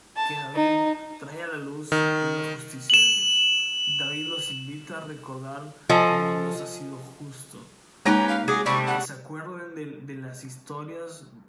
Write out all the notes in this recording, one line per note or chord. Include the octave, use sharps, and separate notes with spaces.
A5
D#4
D#3
E7 F#7
F3 A4 D#5 G#5
G#3 A#3 C#4 D#4 G4 B4 A#5
F5
F#3 G#4 D6
C3 G3 A3 C#6
F#5